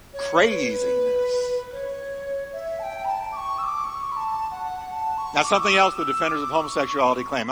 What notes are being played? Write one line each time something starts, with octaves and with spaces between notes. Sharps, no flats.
C#5
C#5
B4
B4
C#5
E5
A5
G5
B5
A5
D6
C#6
E6
D6
C#6
B5
A5
F#5
A5
C#6
D6
E6
D6
E6
E6
D6
D6
C#6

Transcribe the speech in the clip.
craziness. Now something else the defenders of homosexuality claim.